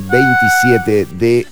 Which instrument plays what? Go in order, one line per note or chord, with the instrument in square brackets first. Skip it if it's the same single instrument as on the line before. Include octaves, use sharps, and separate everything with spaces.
[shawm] F#5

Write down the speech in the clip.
27 de